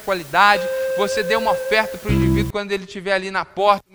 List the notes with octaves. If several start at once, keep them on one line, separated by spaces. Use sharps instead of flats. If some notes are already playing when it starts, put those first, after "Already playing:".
C5
C2 E4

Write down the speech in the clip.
qualidade, você dê uma oferta para o indivíduo quando ele estiver ali na porta, o